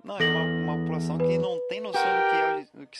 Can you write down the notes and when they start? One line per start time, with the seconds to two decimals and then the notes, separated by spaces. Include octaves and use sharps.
0.20 E2 A4 A#6 F#7
1.20 B4
1.94 G4 A#4 F#5 G5